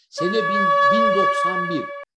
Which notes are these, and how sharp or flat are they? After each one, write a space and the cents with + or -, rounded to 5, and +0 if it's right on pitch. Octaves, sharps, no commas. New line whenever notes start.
C#5 +40